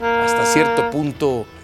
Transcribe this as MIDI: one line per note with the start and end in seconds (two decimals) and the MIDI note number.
0.01 0.88 58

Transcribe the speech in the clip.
hasta cierto punto